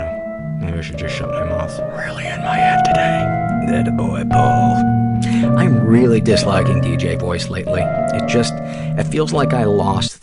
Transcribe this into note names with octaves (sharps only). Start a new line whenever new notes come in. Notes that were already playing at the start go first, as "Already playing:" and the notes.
Already playing: E5
F#3 A3
D#3
F#3 A3
C3 D5
C#5
E3 A3 D5
D#5
C3 D#5
E3 A3 D#5
C3 D#5
F5
E3 A3
F#5
F#5
C3 F5
E3 A3 E5
A#2 F5
G3 A#3
A#2
G3 A#3
A#2 F#5
G3 A#3
A#2
G3 A#3
C3 D5
F3 A3
C3
F3 A3 D#5
D5
C3 C#5
F3 A3
C3
F3 A3
D#3 D#5
E5
F5
F#3 A#3 E5
C#5
D#3 D5
F#3 A#3
D#3
F#3 A#3
D#3 D5
F#3 A#3
A#2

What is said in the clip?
know. Maybe I should just shut my mouth. Really in my head today. That boy, Paul. I'm really disliking DJ voice lately. It just, it feels like I lost